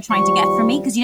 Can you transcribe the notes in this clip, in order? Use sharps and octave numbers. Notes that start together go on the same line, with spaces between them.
D#2 F3 G3 C#6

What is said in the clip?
trying to get from me. Because you